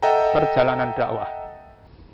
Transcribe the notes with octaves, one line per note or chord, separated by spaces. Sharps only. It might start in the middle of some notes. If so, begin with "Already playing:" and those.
A4 D#5 E5 F#5 G5 A#5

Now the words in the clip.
perjalanan dakwah.